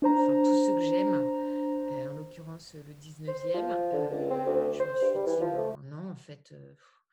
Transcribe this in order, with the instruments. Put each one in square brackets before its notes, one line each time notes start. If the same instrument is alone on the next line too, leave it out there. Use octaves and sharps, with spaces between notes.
[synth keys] D4 C5 A#5
[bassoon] C5
F3
D3
C#2
C4
D2
C5
G2
G3
E3
F3
A3